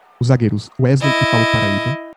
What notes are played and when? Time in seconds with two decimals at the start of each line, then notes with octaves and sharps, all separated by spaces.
1.01 E4 D#5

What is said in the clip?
os zagueiros Wesley e Paulo Paraíba,